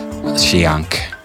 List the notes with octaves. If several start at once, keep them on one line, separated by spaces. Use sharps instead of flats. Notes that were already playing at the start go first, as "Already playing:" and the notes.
Already playing: A3 D4
D3 A3 D4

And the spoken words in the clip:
sì, anche.